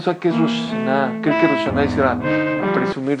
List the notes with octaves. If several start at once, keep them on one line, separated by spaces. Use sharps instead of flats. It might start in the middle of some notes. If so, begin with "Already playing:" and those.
E3 A#3
A3
E4
E2 G#2
D3 D#4 C5
F3 G3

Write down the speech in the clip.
sabe qué es Rosh Hashanah? Cree que Rosh Hashanah es a presumir